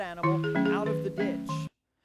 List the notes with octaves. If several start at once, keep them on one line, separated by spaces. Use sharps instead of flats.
D#3 E4
G#4
F#3 A3 C#4
G#4
D#3 B4
F#3 A3 C#4
D#3